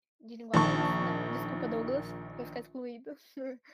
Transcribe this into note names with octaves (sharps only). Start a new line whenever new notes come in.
A#1 D#3 A5 C#6